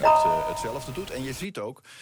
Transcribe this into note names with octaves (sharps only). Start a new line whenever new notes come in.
D#5 E5 A#5 B5 D#6